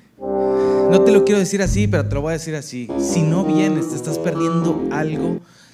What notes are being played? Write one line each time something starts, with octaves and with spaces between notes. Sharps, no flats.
C2 G3 C4 D4 G4
G#1
C#2
G2
C#2
D#3
E3
B2
E2
E3
D#2
F1
F1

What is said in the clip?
No te lo quiero decir así, pero te lo voy a decir así. Si no vienes, te estás perdiendo algo